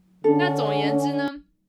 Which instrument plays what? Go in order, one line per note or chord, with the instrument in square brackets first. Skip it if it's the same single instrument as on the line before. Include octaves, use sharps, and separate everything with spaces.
[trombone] D3 [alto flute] C#4 [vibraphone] D4 [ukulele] A4